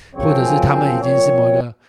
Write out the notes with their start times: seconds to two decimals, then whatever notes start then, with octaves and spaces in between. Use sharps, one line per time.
0.15 F#2 C#3 F3 C4 C#5
0.44 G#5
0.73 G#5
1.01 A#2 F3 C4 C#5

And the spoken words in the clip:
或者是他们已经是某一个